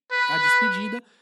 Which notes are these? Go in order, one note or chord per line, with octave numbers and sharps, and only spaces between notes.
B4